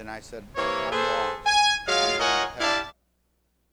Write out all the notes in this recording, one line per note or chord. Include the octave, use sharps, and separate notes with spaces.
C3 E3 A#3 C#5
G#4 A4 B4 C5
G#5
F#3 G#3 F4 F5
F4 A#4 C#5 D#5 F#5 G#5
D4 E4 G4 D5 F5 A5